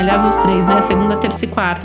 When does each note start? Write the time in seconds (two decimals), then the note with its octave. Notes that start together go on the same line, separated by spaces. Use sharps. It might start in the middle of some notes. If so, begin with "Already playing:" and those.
Already playing: D5 F5 G5
0.09 A3 D4 F4 A4
0.23 G4
0.37 A#4
0.52 A4
0.67 A3 C4 F4 A4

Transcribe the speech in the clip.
Aliás, os três, né? Segunda, terça e quarta.